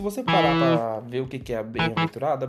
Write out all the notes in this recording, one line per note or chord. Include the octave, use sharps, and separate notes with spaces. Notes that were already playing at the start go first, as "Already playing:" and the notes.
E3
E3
E3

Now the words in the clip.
você parar para ver o que é bem-aventurado,